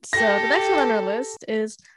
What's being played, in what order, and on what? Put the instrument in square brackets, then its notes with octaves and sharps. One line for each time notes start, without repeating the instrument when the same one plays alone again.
[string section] G4 A4 [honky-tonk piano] A#6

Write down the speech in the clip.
So the next one on our list is